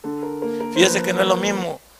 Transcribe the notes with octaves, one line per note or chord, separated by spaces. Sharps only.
D3 A4
A#4
A#3 A#4
A#4
C5
F3 B4
A#3 B4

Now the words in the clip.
Fíjese que no es lo mismo